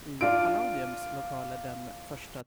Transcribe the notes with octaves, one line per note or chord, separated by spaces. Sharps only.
D4 F4 D7